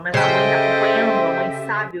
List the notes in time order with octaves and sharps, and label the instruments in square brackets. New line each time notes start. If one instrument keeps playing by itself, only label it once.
[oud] C#3 [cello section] G4 E5 [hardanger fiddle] A4 D#5 [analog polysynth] C5 G5